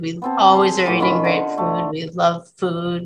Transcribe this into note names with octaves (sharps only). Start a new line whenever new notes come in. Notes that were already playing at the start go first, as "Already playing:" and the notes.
B3 C4 A5
G#4 C6
A2 E3 F#3 C6
D#3 C#4 F4 B5
D3
A3